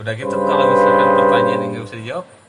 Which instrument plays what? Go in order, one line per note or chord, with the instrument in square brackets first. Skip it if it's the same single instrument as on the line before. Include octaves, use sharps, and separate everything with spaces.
[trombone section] G2 C#3 B4 C5